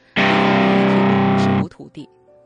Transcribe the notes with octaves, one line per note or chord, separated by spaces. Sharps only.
G2 C3